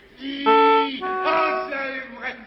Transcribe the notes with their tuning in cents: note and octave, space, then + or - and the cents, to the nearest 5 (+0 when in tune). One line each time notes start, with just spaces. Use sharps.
A4 +15
F#4 +20